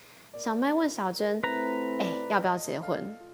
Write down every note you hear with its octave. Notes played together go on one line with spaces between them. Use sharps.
A3 C4 E4 B4 A#5